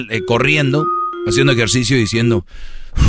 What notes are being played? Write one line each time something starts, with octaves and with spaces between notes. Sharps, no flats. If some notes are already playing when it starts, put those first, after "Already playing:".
F#4
F4
D#6
F4
D6
F4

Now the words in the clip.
eh, corriendo, haciendo ejercicio y diciendo,